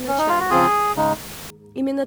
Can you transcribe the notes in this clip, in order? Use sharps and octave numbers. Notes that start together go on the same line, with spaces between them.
C#4
D#4
F4
F#4
C#3 F3 C4 F4 G#4
C#3 G#3 D#4